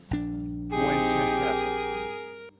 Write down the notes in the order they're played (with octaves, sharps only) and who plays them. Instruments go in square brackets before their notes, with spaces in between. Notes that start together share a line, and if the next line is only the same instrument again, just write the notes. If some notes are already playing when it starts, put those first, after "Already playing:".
[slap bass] A#1 D4
[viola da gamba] C4 D#4 [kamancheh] G4 [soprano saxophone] G#4
[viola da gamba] A#4